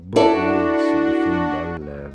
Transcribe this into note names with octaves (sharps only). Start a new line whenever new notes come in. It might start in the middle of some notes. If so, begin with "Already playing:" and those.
D4 E4 F#4 A4 D5